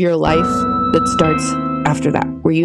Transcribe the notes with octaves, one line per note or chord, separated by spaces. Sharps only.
C2 F#2 A2 B3 E6
D#2 B3 C4 E4 C5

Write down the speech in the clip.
your life that starts after that, where you